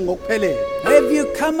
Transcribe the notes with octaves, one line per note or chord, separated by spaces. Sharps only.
C#5
F4 A4 B4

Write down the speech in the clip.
ngokuphelele Have you come